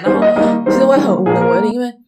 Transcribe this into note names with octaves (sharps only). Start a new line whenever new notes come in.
D#3 G3 A#3 C5
D#5
D#3 G3 A#3 D#5
D#3 G3 A#3 C5
D#3 G3 A#3
A#2 F3 A#3 G#4
A#4
A#3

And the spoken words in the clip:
然后其实我也很无能为力，因为